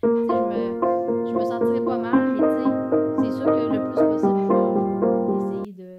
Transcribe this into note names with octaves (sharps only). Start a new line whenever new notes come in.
A#3
F4 C5
A#3
F4 C5
A#3
F4 C5
A#3
F4 C5
C4
D#4 A#4 D#5
C4
D#4 A#4 D#5
C4
D#4 A#4 D#5
C4
D#4 A#4 D#5
G3
A#3 F4 C5
G3
A#3 F4 C5
G3